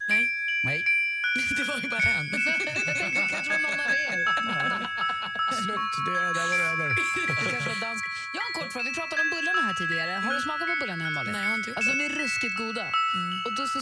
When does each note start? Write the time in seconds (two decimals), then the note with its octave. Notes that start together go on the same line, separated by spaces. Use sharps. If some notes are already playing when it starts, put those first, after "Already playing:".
Already playing: G#6
0.11 D7
0.48 F#7
0.86 D7
1.24 F#6
1.62 F#6
2.00 C#7
2.37 E7
2.75 E7
3.13 C#7
3.50 G#6
3.88 G#6
4.27 E6
4.64 E6
5.01 E6
5.39 E6
5.77 C#6
6.15 G#6
6.52 D7
6.90 D7
7.28 B6
7.65 B6
8.03 B6
8.41 B6
8.79 E7
9.17 G#6
9.54 E6
9.92 B6
10.30 F#6
10.67 C#7
11.05 F#6
11.43 C#7
11.81 E7
12.19 B6
12.56 E6
12.94 E6
13.32 F#7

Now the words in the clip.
Nej. Nej. Det var ju bara en. Jag tänkte det kanske var någon av er. Slut, det, där var det över. Det kanske var dansk. Jag har en kort fråga. Vi pratade om bullarna här tidigare. Har du smakat på bullarna än, Malin? Nej, jag har inte gjort alltså, det. De är ruskigt goda. Och då så